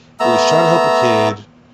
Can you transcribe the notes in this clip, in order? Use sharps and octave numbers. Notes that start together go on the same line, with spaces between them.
A3 B3 A#5 E6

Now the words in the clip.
where he's trying to help a kid.